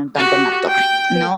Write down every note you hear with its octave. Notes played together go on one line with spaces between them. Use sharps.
F#4 G4
G5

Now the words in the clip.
un tanto en la torre, ¿no?